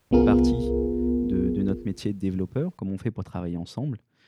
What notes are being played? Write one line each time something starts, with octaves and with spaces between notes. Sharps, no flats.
G1 C2 B3 F4 G#4 A#4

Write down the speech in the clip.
partie de, notre métier de développeur, comme on fait pour travailler ensemble.